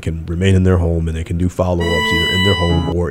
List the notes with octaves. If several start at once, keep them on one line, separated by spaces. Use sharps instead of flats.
A3 B5
E2 C#3